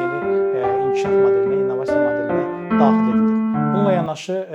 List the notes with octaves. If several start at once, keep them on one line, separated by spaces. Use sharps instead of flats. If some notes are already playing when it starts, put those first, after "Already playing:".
Already playing: F4
G3
G4
G3
G3
D4
F3
A3
A3
D3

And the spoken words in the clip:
yeni inkişaf modelinə, innovasiya modelinə daxil edilib. Bununla yanaşı